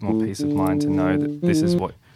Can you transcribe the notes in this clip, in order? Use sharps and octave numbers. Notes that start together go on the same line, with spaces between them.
A2
D3
F3
D#3
F3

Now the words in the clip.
more peace of mind to know that this is what